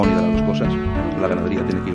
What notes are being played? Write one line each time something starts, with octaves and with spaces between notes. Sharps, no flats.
C#3 A3
D3 A3
E2 F#3
F#2
E2 D4
A3
B2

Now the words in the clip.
unida las dos cosas. ¿eh? La ganadería tiene que ir